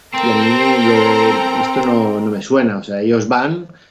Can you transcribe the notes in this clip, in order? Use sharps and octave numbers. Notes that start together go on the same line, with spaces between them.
C4 A4 A#4 A#5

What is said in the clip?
Y a mí lo de esto no, no me suena, o sea, ellos van